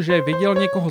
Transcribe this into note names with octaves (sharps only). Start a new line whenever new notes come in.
C5
C5
C#5